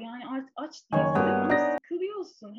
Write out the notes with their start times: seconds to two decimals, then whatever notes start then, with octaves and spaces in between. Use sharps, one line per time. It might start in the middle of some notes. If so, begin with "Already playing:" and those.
0.92 F#1 D#3 C#5 G#5
1.15 G2 A#3 B3 F#4 D6
1.50 D4 D#4 A#6